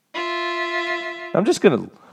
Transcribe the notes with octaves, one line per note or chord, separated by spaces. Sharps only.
F4 E5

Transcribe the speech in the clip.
I'm just going to